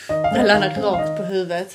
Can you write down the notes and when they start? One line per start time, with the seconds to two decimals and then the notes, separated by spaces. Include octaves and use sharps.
0.09 D#3 D#5
0.24 F5
0.31 G#3 C4
0.39 D#5
0.54 D#3 F5
0.76 G#3 C4
0.93 F5
0.98 D#3 D#5